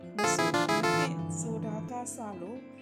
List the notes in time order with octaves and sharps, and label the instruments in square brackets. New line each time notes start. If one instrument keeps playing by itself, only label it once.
[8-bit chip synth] G#4
[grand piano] D3 F3 [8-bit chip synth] F4 A4
[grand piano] E3 [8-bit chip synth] E4 G#4
[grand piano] E3 [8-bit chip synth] D4 F4
[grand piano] D3 [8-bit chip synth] E4 G#4
[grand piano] E3 [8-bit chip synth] F4 A4
[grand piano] E3